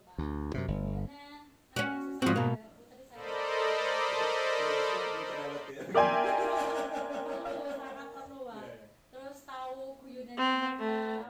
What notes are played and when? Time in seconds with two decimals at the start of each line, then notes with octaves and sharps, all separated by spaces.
0.18 D2
0.54 F#2 A2 C3
0.68 G1
1.76 C#4 F#4
2.22 G#2 F3 C4 F#4
2.36 B2 A#3
3.13 A4 A#4 C5 D5 D#5 B5
5.94 A#4 D5 E5 G5 G#5 C6
10.37 C4
10.79 A3